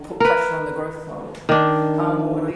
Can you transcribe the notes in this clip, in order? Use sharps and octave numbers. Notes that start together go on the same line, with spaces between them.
A#4 B4
D#3 D4